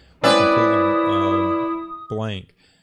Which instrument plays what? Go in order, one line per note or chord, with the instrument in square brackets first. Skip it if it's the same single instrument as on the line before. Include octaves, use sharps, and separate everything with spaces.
[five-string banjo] G#3 C4 C#4 [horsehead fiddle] E4 [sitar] B4 D5 E5 [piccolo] D#6